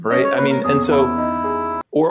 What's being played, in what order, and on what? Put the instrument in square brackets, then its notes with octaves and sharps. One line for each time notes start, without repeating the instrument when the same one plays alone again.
[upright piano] C#4 [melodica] D#5
[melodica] C#5
[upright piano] A#3 [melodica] B4
[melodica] A#4
[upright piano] E2 [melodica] G#4
[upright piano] E2 [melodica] E4
[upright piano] D#4
G#4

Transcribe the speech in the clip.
Right? I mean, and so or